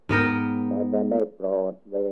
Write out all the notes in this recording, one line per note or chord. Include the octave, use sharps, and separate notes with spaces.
G#2 B3 A#4 G5